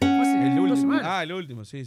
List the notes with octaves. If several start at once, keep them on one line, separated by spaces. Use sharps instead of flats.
C#4 F#5